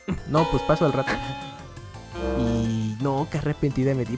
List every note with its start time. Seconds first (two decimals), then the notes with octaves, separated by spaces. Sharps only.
0.37 C#4 A#4 B4
2.14 C2 F3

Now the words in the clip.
No, pues paso al rato. Y no, qué arrepentida me di.